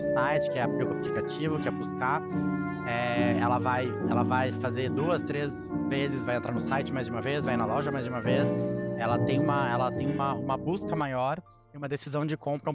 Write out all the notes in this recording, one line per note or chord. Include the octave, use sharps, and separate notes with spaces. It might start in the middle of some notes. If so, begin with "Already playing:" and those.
Already playing: D3 F3 G#3 D5
B4
D3 F3 G#3 D5
F#4
G#4
F#4
F#2 D3 F#3 F#4 G#4
F#2 D3 F#3 F4
G#2 F#3 A#3 D4 F#4
A#4
A#4
G#4
G#2 F#3 A#3 D4 F#4
F2 D#3 A#3 D4
F2 D#3 A#3 D4 F4
F2 D#3 A#3 D#4 F#4
F2 D#3 A#3 D#4 F#4
G#4
D5
A#4
B1 A#2 G#3 B3 D4 D5
B1 A#2 G#3 B3 D4
F#2 D#3 G#3
D#3 G#3 D#5